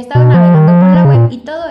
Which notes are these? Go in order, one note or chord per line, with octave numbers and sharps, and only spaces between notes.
B2
F3
D#3
F3
F#3
F3
C#3
A#2